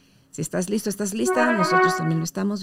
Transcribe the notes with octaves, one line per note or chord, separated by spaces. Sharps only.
F#4
D#4
E4
D#4
F#4